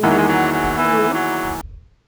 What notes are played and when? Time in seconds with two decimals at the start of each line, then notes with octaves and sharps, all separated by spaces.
0.03 E2 D#3 G#3 A#3 E4
0.10 F#3
0.18 G#3
0.28 F#3
0.53 F#3
0.78 E3
1.14 F#3